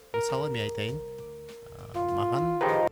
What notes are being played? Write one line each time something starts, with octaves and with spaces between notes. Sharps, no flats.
A#4
F4
D#3 F3 G4 G#4 B4